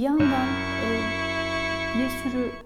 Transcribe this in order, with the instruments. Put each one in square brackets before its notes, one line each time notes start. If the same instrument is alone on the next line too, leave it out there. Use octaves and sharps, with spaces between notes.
[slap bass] F#2 [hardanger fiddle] E4 C#6